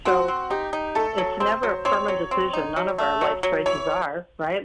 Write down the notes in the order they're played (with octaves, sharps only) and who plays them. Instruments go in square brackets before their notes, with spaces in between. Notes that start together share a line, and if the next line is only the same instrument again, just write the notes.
[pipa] C4 [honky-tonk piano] F#4
[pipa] C4
[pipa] D#4 [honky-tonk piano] G4
[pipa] D#4
[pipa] A3 [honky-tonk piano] A4
[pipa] F#3
[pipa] C4 [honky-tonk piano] C5
[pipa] F#3
[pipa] C4 [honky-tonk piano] C#5
[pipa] F#3
C4
D#4
F#3
A3
F#3
F#3
[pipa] E3 [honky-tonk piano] C#5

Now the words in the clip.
So it's never a permanent decision. None of our life choices are, right?